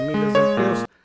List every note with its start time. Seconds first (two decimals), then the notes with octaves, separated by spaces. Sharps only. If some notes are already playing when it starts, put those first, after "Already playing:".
Already playing: D#5
0.14 G#3
0.35 G#3 C#5
0.57 A#2